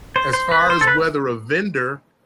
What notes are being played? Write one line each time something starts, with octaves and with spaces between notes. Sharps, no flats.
C5
C5
B4
C5
A4
B4